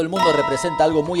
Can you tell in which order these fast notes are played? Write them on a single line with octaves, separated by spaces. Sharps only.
E5 A#5 B5